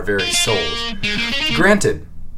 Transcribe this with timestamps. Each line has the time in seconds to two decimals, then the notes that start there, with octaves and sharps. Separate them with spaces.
0.20 F4
0.34 F4
0.48 A#3
1.03 G#3
1.18 A#3
1.32 C#4
1.41 D#4
1.51 A#3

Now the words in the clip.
very souls. Granted,